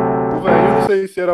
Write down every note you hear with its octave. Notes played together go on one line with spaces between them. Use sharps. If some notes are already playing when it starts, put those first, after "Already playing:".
Already playing: D2 C3 F#3 A3
D2 C3 F#3 A3